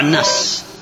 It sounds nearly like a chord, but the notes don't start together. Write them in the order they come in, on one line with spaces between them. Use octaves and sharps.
D#5 D5 B5 C5